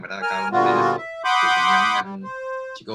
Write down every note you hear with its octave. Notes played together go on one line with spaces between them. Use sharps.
A#4 G#5 F6
A#2 D3 G3 B3 F4 F#4
E5
F#5 B5 C6 D6 D#6 G6
G3
C5